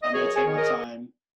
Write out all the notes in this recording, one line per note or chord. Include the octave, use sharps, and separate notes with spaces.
D#5
F#2 G#4 C#5
G#4 C#5
D#3
A#4 D#5